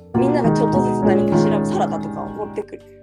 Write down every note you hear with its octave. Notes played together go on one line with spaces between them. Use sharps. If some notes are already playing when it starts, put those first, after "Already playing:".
B2 A#3 F4
D#3 G#3 D#4
B2 G#3 D#4
A#2 G#3 C#4
D#3 G#3 C#4 F4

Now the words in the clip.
みんながちょっとずつ何かしらサラダとかを持ってくる。